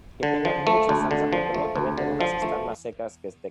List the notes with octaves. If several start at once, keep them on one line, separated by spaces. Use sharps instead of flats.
D3
F3
A3
D2
D3
F3
A3
D2
D3
F3
A3